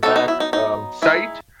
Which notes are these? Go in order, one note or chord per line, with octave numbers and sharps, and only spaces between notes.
F#3 B3 D#4 A4
D#4
E4
D#4
D#4
G#3 D#4 E4